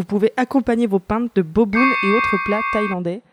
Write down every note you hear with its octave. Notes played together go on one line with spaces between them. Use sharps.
C#6 D6 G6 C7 C#7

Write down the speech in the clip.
vous pouvez accompagner vos pintes de boboon et autres plats thaïlandais.